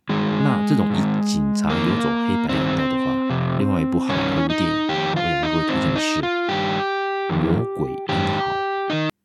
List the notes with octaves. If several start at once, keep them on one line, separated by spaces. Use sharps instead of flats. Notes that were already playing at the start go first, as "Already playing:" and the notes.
G2 D#3 G#3
G#2 D#3
F2 D#3 A#3
G2 D#3 C4
F2 C3
G2 D#3 C#4
D#4
F2 D#3 G4
F4
D#4
G#2 D#3 C4
D#4
F4
G2 D#3 G4
F2 D#3
G#2 D#3 G4
D#3 D#4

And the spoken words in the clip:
那这种以警察游走黑白两道的话，另外一部好莱坞电影，我想跟各位推荐的是《魔鬼英豪》。